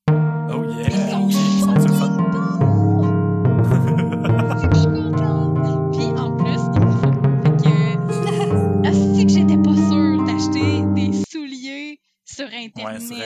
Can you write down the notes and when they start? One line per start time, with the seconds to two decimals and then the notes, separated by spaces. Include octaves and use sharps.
0.08 D#3 A#3
0.50 A#3
0.93 G3
1.34 C#4
1.76 D#3 A#3
2.18 F3
2.61 G#2 C#3
3.03 F3
3.45 C3 A#3
3.58 A#2
3.71 C3
3.87 D#3
4.29 A#2 A#3
4.64 F2
4.71 G2 D#3
5.13 C3
5.55 C3
5.98 A#3
6.40 F3
6.76 G#2
6.82 A#2 F3
7.03 C#3
7.24 C#3 G#3
7.45 D#3
7.65 D#3 F3
8.09 G#4
8.50 G2
8.92 G3
9.35 D#4
9.77 D#4
10.19 C4
10.61 G2